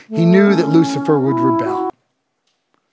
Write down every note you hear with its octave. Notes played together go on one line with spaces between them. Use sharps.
A3
C#4
E4
F#4